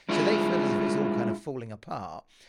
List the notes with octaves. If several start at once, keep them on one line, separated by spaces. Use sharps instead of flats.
G3 G#3 D4 E4 F4 G#4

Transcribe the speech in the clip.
So they feel as if it's all kind of falling apart.